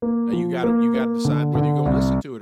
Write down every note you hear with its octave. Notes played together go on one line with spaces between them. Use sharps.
A#3
F3
A#3
A#3
D3
D3
C2